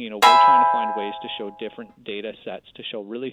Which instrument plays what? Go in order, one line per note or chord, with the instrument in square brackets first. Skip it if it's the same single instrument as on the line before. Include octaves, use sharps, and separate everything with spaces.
[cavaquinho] C5 E5 G#5 B5